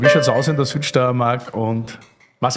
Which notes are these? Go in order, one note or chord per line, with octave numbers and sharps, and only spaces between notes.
C5 D5